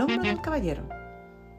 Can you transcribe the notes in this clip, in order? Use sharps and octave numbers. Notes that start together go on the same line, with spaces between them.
A#3
G#3